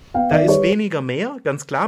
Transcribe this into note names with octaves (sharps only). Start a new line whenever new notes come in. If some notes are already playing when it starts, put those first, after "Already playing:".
B3 F5 G5
D#3 D5 E5
G3 B4 C#5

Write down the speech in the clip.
Da ist weniger mehr, ganz klar.